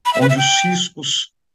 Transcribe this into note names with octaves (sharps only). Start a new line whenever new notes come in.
B5
E5
B4
E5
G5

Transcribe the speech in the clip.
onde os ciscos